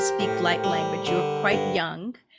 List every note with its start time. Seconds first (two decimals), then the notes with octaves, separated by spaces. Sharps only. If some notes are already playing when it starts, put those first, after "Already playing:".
Already playing: G4 A#4 C5
0.20 A2
0.64 G3
1.07 D3
1.51 G2